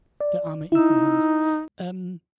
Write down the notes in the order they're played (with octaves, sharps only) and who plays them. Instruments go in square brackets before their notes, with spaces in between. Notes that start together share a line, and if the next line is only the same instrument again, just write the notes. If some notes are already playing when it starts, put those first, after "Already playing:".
[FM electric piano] D5
[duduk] D#4 [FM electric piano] E4 E6